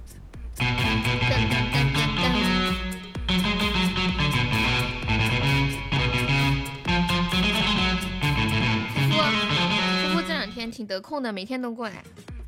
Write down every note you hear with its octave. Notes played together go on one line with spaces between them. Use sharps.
B2
B2
A2
B2
B2
A2
B2
C#3
D3
F3
G#3
F#3
F#3
G#3
G#3
F#3
F#3
D3
B2
A2
B2
A2
A2
B2
C#3
C#3
B2
B2
C#3
F3
F3
F#3
G#3
A3
F#3
G#3
F#3
D3
A2
A2
B2
A2
C#3
G#3
A3
G#3
D3
F3
G#3
F#3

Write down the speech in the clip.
噔噔噔噔噔，夫妇。夫妇这两天挺得空的，每天都过来，